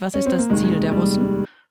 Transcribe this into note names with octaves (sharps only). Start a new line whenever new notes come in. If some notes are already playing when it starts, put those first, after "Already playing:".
C#4
C4
A#3
F1 D#2 D#3 G#3
G3